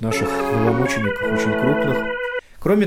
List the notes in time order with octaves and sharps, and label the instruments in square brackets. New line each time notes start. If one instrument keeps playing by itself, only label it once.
[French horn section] C#3 F#3 C#4 [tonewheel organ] A4
[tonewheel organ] G#4
F#4
C#5
B4
[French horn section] A2 E3 A3